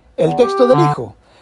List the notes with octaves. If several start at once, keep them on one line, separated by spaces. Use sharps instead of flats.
E2
G4
D3